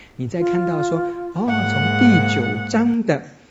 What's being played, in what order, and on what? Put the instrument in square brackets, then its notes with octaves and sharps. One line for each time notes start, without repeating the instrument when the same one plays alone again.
[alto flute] F4
[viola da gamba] G#2 [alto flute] A#3 [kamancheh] F#5